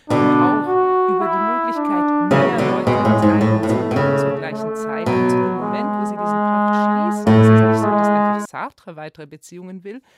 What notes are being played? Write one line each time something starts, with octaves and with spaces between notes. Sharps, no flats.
B2 D3 D4
F#4
E4
D4
C#3 E3 F#3
B2 D3
B2 G#3
A2
G#2
A2 A3
A2
B2
B2
C#3
A3
B2 F#3
G#3
G#3
A2 A3
G#3